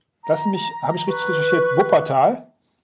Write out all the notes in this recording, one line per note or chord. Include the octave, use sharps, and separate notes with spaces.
A#5
B4 C#6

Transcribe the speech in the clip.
lass mich, habe ich richtig recherchiert, Wuppertal,